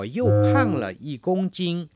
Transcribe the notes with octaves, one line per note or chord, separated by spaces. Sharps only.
G#2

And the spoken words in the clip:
又胖了一公斤